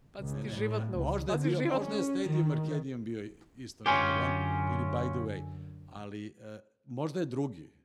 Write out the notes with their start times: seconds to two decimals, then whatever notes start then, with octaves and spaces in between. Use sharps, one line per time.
0.19 C#2
0.53 A2
0.95 C#2
1.31 D3
1.79 C#4
2.26 D#3
3.86 F#2 D3 C#4 F4 G4 G#5